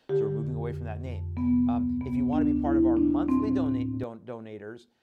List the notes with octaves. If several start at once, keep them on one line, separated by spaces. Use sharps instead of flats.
D3 G4
F2
F2
F2
C3 B3
D2
C3 B3
D2 D4
F3 E4
F3 D4
A2 C4
A2